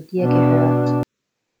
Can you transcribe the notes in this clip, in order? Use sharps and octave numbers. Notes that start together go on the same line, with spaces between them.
B2 D4